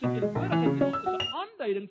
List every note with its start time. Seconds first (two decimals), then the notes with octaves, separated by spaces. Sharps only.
0.04 B2
0.22 G#3
0.35 A#1
0.52 E3
0.66 C#3
0.81 C#4
0.93 E6
1.06 F#4
1.20 F7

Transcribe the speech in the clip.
se teenwoordigheid in ons is 'n aanduiding